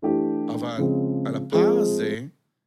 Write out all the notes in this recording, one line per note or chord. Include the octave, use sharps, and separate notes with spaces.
E3 A3 D4 G4
C#3 F3 G#3 C4
F3 G#3 C4 F4 G#4